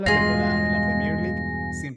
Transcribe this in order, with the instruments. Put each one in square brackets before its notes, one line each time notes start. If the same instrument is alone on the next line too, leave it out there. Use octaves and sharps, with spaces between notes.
[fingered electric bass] E2 G2 B2 [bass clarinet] G#3 [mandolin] F4 G#4 [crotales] A#6